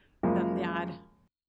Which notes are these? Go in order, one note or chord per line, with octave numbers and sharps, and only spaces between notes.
F#2 C#3 F3 G#3 A#3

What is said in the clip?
den de er.